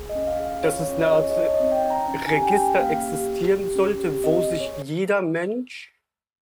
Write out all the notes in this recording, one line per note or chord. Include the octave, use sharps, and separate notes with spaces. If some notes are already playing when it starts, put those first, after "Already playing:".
Already playing: G#4
D#5
C#4
F5
G#4
F5
F4 C#5
C#5
C#4
D#5
G#4
C#5
D#5
D#4 C#5
D#5
C4
G5
D#4
A#5
C#4 A#5
G#5
G4
G5
C#4
G5
A#3 F5
G4
G4
G4
C#4
G4
C4 D#5
G#4
C#5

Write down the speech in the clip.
dass es eine Art Register existieren sollte, wo sich jeder Mensch